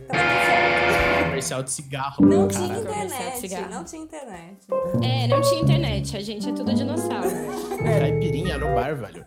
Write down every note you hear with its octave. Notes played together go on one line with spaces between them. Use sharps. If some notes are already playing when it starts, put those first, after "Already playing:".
E2 F4
G2 G3
C5
A#2
C#5
C#2
G3 D4
G#2 G#3 A#3 B3
B3 F4 G#4
C#2 A#2 D#3 G#4 A4 C#7
B1 D3 D#6 A#6
G4 B4 F5